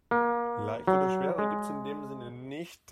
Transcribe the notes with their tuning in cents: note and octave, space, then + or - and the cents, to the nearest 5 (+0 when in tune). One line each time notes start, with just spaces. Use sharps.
A#3 +30
F#3 +25
G#3 +5